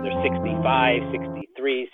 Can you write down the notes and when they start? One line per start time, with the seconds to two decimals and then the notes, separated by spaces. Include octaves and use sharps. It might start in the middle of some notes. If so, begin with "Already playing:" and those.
Already playing: F2 C4
0.16 F2
0.43 E3
0.70 C#3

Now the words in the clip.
there's 65, 63,